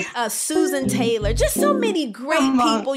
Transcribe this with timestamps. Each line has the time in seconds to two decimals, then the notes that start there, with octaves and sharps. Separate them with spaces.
0.52 F#4 A#6
0.82 B2 G3 G#3 B3 C4
1.21 G1 C#3
1.56 G#3 B3 C#4 D#4 F4 G4